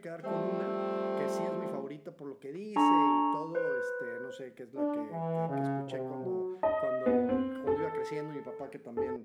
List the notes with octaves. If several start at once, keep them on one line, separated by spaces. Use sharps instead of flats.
F3 G3 A3 C4
D4 A4 G#5 A#5 C#6
B4 C5
D4
E3
C#3
C3
F#3
D#5
B3
C4
A4
A4